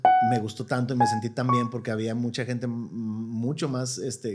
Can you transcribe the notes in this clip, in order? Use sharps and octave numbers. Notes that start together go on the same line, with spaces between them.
F#5
G#5
C#6